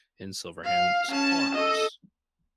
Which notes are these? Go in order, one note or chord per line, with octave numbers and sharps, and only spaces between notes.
F5
C#4 A5
A4 D#5